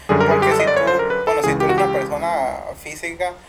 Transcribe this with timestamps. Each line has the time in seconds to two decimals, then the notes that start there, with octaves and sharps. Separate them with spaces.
0.09 F#2 D3 G3 G#4
0.20 A#4
0.31 G#4
0.42 G4
0.52 A4
0.60 D#5
0.67 D5
0.76 C#5
0.87 C5
0.99 A#4
1.10 B4
1.27 A4
1.44 C#2 C#3 E3 G#4
1.60 G4
1.69 F#4
1.78 G4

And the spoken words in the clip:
Porque si tú, bueno, si tú eres una persona física